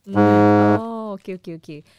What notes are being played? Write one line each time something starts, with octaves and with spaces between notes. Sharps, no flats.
G#2